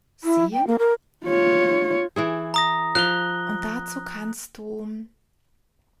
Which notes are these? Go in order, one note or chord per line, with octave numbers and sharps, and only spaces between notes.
E4
G5
A#3
A#4
F4 C#5
E3 E4 G#4
A#5 D#6 A#6
F3 F5 F#6 G7